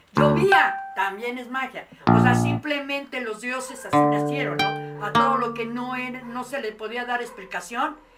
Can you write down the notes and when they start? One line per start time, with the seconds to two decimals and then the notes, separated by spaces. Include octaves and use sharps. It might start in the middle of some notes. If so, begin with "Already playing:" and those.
0.17 D2
0.52 G5
2.07 A#1
3.93 D3
4.59 G5
5.15 A#3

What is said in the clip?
Llovía, también es magia. O sea, simplemente los dioses así nacieron, ¿no? A todo lo que no, era, no se le podía dar explicación,